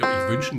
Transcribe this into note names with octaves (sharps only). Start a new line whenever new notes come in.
C4